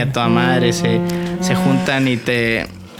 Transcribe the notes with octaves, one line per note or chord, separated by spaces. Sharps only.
F3
F3
F#3